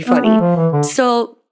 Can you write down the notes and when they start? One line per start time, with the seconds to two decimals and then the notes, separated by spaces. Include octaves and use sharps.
0.08 B3
0.25 A3
0.41 F3
0.56 E3
0.73 D3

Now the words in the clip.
funny. So,